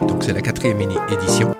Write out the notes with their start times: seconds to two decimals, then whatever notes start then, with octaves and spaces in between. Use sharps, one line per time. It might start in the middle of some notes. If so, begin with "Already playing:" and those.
0.01 C3 F3 G#3 D#4
0.64 C5
0.81 A#4
0.96 G#4
1.12 A#4
1.27 A#2 G3 D4 F4 A#4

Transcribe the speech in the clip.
Donc c'est la quatrième édition.